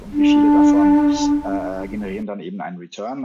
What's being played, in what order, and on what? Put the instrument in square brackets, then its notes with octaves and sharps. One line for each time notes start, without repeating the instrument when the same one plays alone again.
[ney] D4